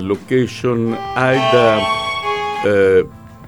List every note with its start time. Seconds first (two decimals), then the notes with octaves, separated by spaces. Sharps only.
0.88 G4
1.29 A3 G5
1.77 C#6
2.24 G#4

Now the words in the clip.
location either uh,